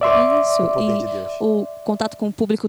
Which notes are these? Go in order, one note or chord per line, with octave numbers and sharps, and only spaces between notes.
D5 E5 C6 D6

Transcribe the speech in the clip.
da, Isso. do poder e de Deus. o contato com o público